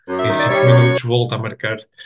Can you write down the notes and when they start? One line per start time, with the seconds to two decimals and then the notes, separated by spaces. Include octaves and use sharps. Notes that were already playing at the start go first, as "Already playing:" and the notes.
0.09 F#2
0.18 E5
0.29 D#3
0.39 D5
0.49 G3 C#5
0.68 F#2
0.78 C#5